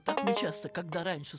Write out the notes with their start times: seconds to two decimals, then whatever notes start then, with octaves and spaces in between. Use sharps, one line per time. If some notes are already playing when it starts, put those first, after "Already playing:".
0.09 D#4
0.17 C#4
0.27 A#3
0.36 G#3
0.92 F#3